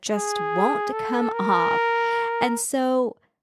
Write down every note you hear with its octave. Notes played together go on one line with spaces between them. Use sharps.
G#4
A4
A#4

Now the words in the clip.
just won't come off. And so